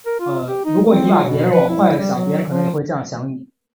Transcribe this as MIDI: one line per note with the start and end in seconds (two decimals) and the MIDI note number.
0.06 0.14 70
0.20 0.39 65
0.48 0.65 67
0.65 0.81 63
0.91 1.10 60
1.11 1.22 65
1.24 1.52 47
1.53 1.66 71
1.69 1.97 64
1.98 2.10 55
2.15 2.43 54
2.49 2.70 53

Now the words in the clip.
呃，如果你把别人往坏了想，别人可能也会这样想你。